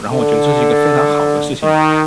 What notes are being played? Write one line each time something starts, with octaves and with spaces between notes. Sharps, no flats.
D3 A4
D#3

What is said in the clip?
然后我觉得这是一个非常好的事情。